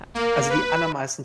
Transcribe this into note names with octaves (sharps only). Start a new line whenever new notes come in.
A#3
B4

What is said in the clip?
hat. Also die allermeisten